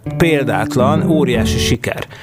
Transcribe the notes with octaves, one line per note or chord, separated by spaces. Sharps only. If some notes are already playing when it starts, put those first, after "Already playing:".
D3
G#2 F3 G#3
D3 F3 G3
E1 F#2 F#3 A3